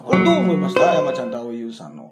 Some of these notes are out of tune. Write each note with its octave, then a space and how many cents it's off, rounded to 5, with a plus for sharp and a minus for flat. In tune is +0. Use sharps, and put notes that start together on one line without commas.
F#3 +5
C5 -25